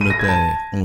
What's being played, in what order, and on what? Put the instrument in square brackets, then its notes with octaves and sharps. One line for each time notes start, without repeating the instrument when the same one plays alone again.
[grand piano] D#7
A#6
G#6
A5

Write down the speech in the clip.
notaire en